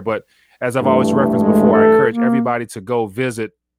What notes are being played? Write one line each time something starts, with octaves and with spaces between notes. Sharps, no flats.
G2 E3 A3
G#3
A4
A#3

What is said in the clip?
but as I've always referenced before, I encourage everybody to go visit